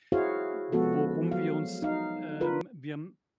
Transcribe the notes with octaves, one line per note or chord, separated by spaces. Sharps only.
E4 F#4 G#4 C5 C#5 F5
F3 G#3 B3 F#4 A4
F#3 F5
D#4 F5
D4 F4 A#4 B4